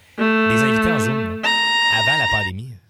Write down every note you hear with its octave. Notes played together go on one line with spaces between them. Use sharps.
A3
A#5